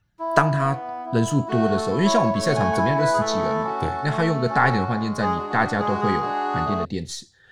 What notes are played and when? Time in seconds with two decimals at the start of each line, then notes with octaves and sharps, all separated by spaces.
0.19 E4
0.61 B3
1.05 E4
1.48 A3 F#4
1.77 A4
1.91 E4
2.05 C#5
2.34 A3 C#5
2.50 F#5
2.56 G#5
2.72 F#5
2.78 E4 G#5
2.99 B4
3.14 G#4
3.20 A3 A4
3.64 C#4 F#4
4.07 A3
4.49 C#4 F#4
4.92 G#3
5.21 G#4
5.36 D4 F#4
5.50 F#4
5.79 G#3 G#4
5.90 F#4
6.00 G#4
6.22 D4 F#4
6.65 A3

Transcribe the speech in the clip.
当它人数多的时候，因为像我们比赛场怎么样就十几个人嘛，对，那他用个大一点的换电站，你大家都会有满电的电池。